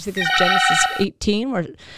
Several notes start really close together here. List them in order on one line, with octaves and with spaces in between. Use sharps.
A#6 G5 F#6 F#5 E6